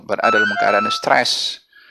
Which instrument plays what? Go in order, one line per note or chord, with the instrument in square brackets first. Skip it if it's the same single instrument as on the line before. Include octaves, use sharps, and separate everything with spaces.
[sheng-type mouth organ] E6
F#6
G6
F5
E6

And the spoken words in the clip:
berada dalam keadaan stres